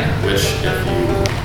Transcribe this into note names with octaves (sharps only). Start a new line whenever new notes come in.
A3
G3
F#3
G3
G3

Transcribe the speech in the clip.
which, if you